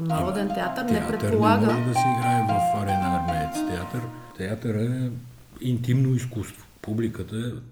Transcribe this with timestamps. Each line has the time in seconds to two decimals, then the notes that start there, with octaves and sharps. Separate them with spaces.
0.10 C3 F5
0.36 D#4
0.50 F5
0.63 C3
0.89 F3
1.16 C3
1.42 D#4
1.69 A#2 D#5
1.95 C4 G5
2.22 A#2 G5
2.48 F3 F5
2.75 A#2
2.89 G5
3.02 C4
3.28 A#2 F5
3.55 D#4
3.81 A#2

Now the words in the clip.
на Народен театър, театър не предполага... не може да се играе в арена Армеец. Театър, театър е интимно изкуство. Публиката,